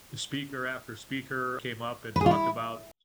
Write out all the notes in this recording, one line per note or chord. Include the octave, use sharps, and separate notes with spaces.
B4
G#4
F4
E4